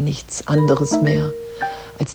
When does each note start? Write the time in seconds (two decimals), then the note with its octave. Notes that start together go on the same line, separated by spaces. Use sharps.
0.54 A#4 B5
0.91 A3 D#4 E5
1.07 A#4 A#6
1.61 G5 G6 A6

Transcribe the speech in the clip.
nichts anderes mehr, als